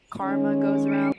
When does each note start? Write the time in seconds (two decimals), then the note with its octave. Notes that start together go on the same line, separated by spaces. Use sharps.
0.19 D#3 G#3 C#4